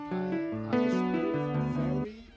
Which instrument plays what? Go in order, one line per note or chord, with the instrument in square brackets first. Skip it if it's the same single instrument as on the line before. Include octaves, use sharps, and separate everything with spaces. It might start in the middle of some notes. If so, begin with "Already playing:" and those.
Already playing: [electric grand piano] D4
[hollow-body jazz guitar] F#3
E4
A2
[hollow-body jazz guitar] A3 [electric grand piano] B3
[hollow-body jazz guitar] F#3
E4
D3
D2
D2